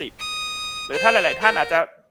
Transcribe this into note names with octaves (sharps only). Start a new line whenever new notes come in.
D#6
C5
A#4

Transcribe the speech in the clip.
50หรือถ้าหลาย ๆ ท่านอาจจะ